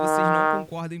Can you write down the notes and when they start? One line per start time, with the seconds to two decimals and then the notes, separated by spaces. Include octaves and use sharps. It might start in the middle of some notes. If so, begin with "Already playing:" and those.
Already playing: D#3